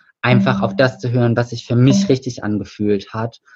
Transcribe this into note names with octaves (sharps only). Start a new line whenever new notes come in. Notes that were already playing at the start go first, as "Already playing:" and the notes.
G3
G3